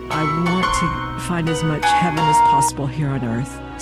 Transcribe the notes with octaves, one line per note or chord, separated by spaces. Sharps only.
E4 C#6
A4 F#5 C#6
C4 C6 C#6 F#6
B3 F#5
D4 F#4 G#5
A#4 F5 A#5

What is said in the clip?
I want to find as much heaven as possible here on earth.